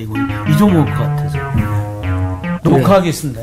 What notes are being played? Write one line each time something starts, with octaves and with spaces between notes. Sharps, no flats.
C#4
G#2
G#3
G2
D3
C#3
G#2
F#2
F3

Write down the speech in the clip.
이거 잊어먹을 것 같아서 네. 녹화하겠습니다.